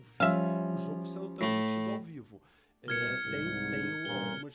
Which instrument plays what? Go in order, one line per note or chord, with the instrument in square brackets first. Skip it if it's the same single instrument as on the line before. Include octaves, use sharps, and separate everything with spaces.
[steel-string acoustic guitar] F3 G3 C#4 [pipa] E5 F5
[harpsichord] A2 A3
[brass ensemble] C2 [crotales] F6 G#6 C#7
[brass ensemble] C2 G#2
[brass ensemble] A1 G2 A#2 [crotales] G7